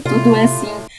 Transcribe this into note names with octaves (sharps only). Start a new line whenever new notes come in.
A2 C3 F4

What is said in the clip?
Tudo é assim,